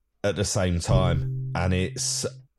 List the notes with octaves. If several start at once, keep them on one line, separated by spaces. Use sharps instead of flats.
C3 D#4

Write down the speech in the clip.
at the same time. And it's